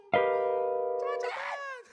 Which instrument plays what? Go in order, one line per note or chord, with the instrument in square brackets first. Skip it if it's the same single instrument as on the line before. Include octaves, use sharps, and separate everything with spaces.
[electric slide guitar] G4 A#4 B4 D#5 F5